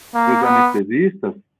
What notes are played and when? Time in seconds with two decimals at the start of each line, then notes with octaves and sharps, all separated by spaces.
0.14 A#3
0.43 B3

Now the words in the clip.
para os anestesistas,